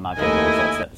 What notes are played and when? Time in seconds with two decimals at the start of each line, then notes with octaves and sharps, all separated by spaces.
0.17 D#2 A3 E4 D#5 G#5